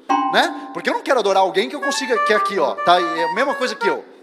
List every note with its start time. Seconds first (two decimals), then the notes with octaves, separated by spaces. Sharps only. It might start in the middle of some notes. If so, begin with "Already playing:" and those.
0.09 C#4 D4 F4 G5 A#5 C6
1.82 C#5
1.94 A5
2.15 D5
2.34 G4
2.56 G3
2.77 D5
2.96 D5
3.18 A#5
3.36 C#6
3.49 C#5
3.81 A#4